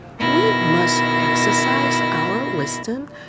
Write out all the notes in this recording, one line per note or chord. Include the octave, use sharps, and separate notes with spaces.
B2 D#3 E4 A#6